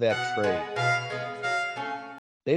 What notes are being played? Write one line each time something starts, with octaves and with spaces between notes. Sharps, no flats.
B2 F#5
G#3 B3
B2 F5
G#3 B3
F#3 F5
A3 C#4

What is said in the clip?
that trait, they